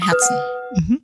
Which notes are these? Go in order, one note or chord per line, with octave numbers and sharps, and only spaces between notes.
D#6
B4
F#5